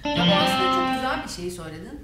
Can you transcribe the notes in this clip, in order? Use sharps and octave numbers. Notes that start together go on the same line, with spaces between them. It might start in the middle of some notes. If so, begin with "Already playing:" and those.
D4
F3
G3
C4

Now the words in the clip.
Ya bu aslında çok güzel bir şey söyledin.